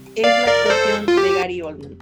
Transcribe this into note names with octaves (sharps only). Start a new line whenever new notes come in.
D5 F5
A#4 D5
A#4
A4 C5
F4
G4